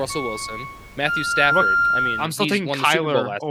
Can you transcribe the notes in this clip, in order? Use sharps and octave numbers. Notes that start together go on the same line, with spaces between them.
C#6
F6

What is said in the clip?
Russell Wilson. Matthew Stafford. I mean, I'm still he's taking won the Super Bowl Kyler last year.